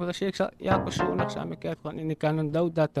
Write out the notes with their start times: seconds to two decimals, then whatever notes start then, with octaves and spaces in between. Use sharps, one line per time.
0.71 C2 F#2 A#2 F#3 G3 G#4
0.99 D2 F3 F#3 C5 A5
1.19 C3 G#3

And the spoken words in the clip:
Maar hy sê ek sal elke Sondag saam kerk gaan en ek kan onthou dat